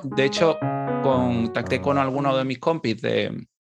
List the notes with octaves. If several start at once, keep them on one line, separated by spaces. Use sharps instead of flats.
G#3
D#5
C#3
B3
F#2
F#4
F#2
D#5
D#3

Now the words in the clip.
De hecho, contacté con algunos de mis compis de,